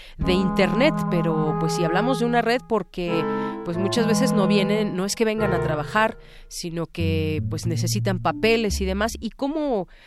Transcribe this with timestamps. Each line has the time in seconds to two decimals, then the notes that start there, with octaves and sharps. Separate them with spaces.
0.21 E3 G#3 C#4
1.46 G#4
3.08 C#3 G#3 C4 D#4 E4 A4
3.73 A2 A3 F4
3.96 E3 G#3
5.37 D2 C3 D#3 F4 A4 A#4
7.00 F#2
7.38 A2
7.65 A#2
8.31 D4
8.70 C#2